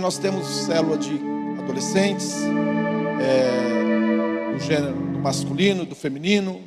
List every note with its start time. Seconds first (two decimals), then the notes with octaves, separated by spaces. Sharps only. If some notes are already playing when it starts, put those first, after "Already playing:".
0.11 C#3 G#3 D4 G#4
1.23 D3 F#3 A3 D4 A4
2.34 E3 A3 D4 A4 D5
3.46 A3 E4 B4 D5
4.58 F#2 C#3 E3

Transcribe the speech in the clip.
nós temos célula de adolescentes, é, do gênero do masculino, do feminino,